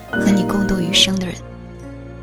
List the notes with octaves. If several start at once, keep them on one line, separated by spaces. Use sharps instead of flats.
A#2 G3 A#3 D#4 F#6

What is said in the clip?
和你共度余生的人。